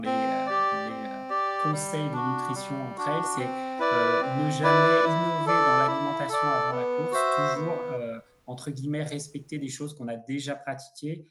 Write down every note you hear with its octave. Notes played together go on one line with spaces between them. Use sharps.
C4
G4 D5
C4
G4 D5
G3
D4 F#4
G3
D4 F#4
C4
E4 B4 D5
C4
E4 B4 D5
E4
A4 D5
E4
A4 D5
B3
F#4 C5 E5
B3